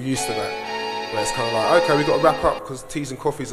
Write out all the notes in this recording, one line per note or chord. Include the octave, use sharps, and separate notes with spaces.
A3 C#4 F#4 F#5 G#5
G#5 A#5
G#5 A#5
A3 C4 E4 G4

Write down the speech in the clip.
used to that where it's kind of like, okay, we've got to wrap up because teas and coffees